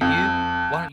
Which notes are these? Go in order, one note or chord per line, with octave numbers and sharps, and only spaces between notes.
F2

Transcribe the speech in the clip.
you, why don't